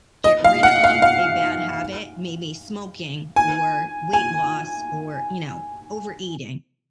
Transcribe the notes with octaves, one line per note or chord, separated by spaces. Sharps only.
D#5
F5
F#5
F5
F5
G#5
G#5